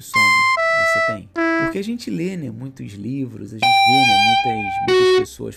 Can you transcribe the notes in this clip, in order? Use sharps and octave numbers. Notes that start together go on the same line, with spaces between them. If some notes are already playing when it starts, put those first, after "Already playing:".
C6
E5
E4
G5
F#4